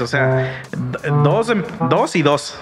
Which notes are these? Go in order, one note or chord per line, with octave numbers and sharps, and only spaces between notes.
C3
D3
E3